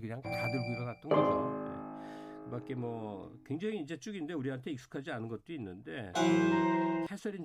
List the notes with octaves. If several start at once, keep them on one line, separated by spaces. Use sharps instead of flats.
A#1 A2 D5 F#5 G5 D7
G#1 D5 C6
E3 F#3 C5 F#5
A#5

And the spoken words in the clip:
그냥 다 들고 일어났던 거죠. 예. 그밖에 뭐 굉장히 이제 쭉인데 우리한테 익숙하지 않은 것도 있는데 그 캐서린